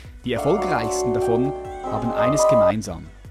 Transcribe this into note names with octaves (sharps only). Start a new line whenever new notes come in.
A3 D4 F5 F#5
F#3 C5
G5
G#3 C4
D5 D#5 C6
B5